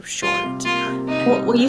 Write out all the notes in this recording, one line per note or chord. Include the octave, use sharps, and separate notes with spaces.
G3 F4
C3
A#3 F4
C3
C3 D#4
G3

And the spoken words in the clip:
short. Well, well, you